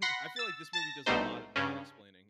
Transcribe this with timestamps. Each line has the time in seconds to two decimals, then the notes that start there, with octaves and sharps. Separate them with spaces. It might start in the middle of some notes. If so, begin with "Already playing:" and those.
0.02 F#5 B5 C6 A#6 C7
0.36 E6 A6
0.73 A5 A6 A#6
1.06 A#1 B2 G3 A3 D#4 C5
1.56 G2 C#3 C#4